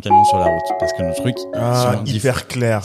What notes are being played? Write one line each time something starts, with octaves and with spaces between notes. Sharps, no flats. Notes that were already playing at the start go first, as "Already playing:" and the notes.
F#4 G#5
C#5
F#4 E5
C#5
F#5
F#4 E5
C#5
C#4
F#4 C#5
C#4 D#5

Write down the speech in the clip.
camion sur la route parce que nos trucs Ah, sont dix hyper clair.